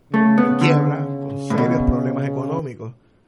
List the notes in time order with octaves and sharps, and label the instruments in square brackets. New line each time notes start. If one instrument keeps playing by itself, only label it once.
[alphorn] C#3 [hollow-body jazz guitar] A3
[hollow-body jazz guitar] B3
D3
A2
B2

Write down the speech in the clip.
en quiebra, con serios problemas económicos,